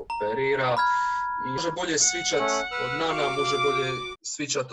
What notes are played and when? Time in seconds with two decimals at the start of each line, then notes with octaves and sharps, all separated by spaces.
0.10 A#5
0.77 B5 F6 G#6
2.03 F#5
2.39 A3 C#4
2.71 B4 E6 F6
3.10 F#4 F5 C#6 D6
3.43 F5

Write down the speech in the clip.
operira i može bolje svičat od Nana, može bolje svičat